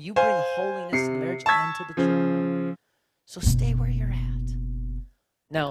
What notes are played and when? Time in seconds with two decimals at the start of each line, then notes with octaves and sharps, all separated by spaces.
0.16 C5 F5 G#5
0.92 C3 C7 C#7
1.46 A5 C#6 E6 G#6 B6
1.97 C#3 F3
3.43 F#1 B2